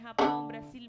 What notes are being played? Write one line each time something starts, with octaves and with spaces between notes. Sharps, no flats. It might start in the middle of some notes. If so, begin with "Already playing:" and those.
D3 D4